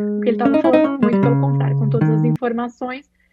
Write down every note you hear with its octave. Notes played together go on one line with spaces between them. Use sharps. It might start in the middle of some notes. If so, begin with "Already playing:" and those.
Already playing: G#3
C#4
D#4
E4
D#4
C#4
G#3
G3
C#3
D#3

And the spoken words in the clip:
o que ele estava falando, muito pelo contrário, com todas as informações